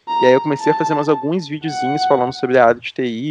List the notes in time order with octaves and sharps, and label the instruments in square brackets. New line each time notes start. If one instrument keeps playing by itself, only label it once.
[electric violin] A#5
A5
F#5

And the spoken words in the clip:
E aí eu comecei a fazer mais alguns videozinhos falando sobre a área de TI